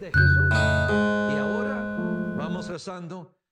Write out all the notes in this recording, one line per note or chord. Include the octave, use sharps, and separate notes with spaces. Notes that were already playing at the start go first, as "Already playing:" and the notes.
F2 C#3 F#6 G6
A2 D#4
G#2 G#4
F3 A3